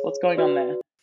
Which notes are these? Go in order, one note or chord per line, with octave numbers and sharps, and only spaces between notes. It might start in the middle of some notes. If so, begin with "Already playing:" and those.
Already playing: G#4 C#5
F#4 B4 D5